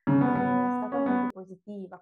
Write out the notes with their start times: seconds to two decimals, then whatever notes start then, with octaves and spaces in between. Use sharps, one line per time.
0.07 C#3
0.21 B3
0.35 B3
0.92 C#4
1.06 B3